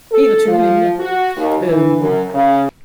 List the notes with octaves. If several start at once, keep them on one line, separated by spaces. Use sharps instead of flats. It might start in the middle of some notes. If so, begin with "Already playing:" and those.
A4
F3
F#4
D#2
E3
F#2
C#3